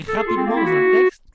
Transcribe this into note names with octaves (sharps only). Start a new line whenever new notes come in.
A4
G#4
F4
C4
A#3
E4
F#4